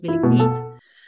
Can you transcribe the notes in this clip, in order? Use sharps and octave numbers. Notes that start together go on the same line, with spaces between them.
E4
B2
A4